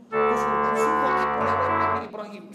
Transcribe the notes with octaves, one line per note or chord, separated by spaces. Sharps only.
D2 D3 A4
D2 D3 A4
F#4
F#2 D3
E4